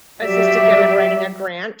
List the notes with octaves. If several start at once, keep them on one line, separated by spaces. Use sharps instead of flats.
F#3 G3 G4 D5 E5